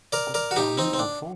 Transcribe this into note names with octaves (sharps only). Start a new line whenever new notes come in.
A#4 D5
A#4 D5
F#4
D#4 G4
C4 D#4
C4
D4